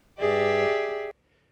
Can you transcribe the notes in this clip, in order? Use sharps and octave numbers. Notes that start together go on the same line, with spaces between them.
G4 G#4 D5 E5